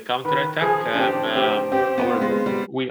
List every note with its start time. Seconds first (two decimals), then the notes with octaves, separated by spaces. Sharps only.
0.25 D#3 B4
0.62 F3 G#4
0.94 D4
0.98 C4 G4
1.35 C4 G4
1.72 C4 G4
1.98 B3
2.09 F4
2.21 G#3
2.46 G3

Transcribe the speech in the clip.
counter attack, um, um, our we